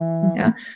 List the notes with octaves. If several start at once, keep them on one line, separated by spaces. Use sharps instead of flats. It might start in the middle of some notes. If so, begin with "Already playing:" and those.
Already playing: E3
E3